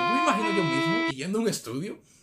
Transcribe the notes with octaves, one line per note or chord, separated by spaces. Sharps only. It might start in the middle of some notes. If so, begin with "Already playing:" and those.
Already playing: F4
E4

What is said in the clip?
Yo me imagino yo mismo yendo a un estudio